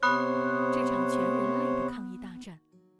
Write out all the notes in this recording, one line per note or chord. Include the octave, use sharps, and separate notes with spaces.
C3 B3 C5 C#5 B5 D#6 F#6